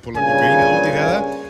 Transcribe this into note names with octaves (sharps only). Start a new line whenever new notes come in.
G2 A#2 C#3 G#5